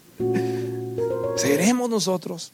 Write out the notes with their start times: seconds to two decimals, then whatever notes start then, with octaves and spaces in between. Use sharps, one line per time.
0.20 A#2 A3 C#4 F4 F#4
0.98 A#4
1.10 C5
1.24 C#5
1.37 C#5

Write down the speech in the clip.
¿Seremos nosotros?